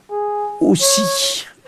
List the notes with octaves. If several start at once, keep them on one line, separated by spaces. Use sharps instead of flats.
G#4
C#5